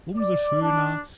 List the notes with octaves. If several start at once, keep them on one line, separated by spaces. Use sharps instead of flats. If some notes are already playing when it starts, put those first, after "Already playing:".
D5
D4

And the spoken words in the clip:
Umso schöner